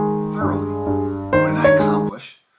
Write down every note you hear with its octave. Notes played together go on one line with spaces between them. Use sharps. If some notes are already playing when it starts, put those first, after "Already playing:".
Already playing: D#3 G#3
G2
G2
D#3 C5
C#5
G#3